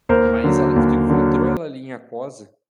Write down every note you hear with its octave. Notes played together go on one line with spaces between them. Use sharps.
D#2 A#4 C5
D3 F#3
D#2
D3 F#3